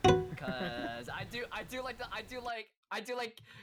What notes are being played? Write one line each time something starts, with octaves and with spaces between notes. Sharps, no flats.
F#4 B4